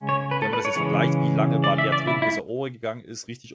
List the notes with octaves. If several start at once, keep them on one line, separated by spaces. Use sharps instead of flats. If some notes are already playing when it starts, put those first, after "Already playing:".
Already playing: C#3 G#3 C#4
C#5
B4
A4
B4
C#5
C#3 E3 G#3
D5
E5
D5
E4
E4